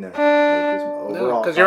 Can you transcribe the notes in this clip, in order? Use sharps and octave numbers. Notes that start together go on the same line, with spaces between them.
D4